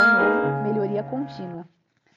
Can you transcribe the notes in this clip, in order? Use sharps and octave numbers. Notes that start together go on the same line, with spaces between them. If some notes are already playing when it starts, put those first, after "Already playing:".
Already playing: A#3 F6 G#6
D#4 G#4 B4
C#3